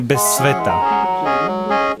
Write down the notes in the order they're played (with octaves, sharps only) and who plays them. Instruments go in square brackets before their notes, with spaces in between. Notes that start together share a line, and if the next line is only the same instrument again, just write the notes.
[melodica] G#3 [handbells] F#5
[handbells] E5
[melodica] C#4 G#4 [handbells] E5
[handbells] F#5
[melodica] G#3
[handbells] A#5
[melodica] C#4 G#4 [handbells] A#5
[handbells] F#5
[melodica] F#3
C#4 G#4 D#5
F#3
C#4 G#4 D#5